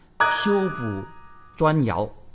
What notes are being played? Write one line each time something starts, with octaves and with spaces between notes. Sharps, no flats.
A#5 D6 D#6 F#6 G#6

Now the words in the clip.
修补砖窑。